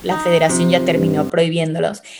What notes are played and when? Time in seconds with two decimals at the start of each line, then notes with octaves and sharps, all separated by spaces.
0.11 D#4
0.49 C3 F3
0.96 G2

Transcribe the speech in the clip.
la federación ya terminó prohibiéndolos